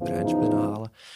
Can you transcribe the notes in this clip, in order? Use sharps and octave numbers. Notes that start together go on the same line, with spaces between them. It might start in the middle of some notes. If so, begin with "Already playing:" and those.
Already playing: E2 C#3 F3
D#4